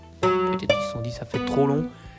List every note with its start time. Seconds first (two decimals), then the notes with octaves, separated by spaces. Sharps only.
0.23 F#3
0.70 D5
1.34 B3